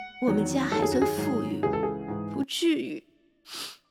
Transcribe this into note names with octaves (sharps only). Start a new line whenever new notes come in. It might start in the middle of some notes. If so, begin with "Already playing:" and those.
Already playing: F#5
E2 D#3 F#3
F#2 D#3 F#3 A4
G#4
F#4
G#4
G#2 D#3 F#3
C#2 C#3 E3 G#4
A4
G#4
G#2 E3